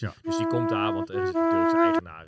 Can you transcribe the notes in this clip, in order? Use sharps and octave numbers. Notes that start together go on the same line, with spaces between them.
E4
F#4
E4